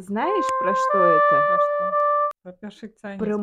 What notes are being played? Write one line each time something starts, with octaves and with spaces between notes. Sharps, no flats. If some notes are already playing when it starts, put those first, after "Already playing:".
C5
D5
D5
D5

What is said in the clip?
Знаешь, про что это? Про что? Про Про перфекционизм.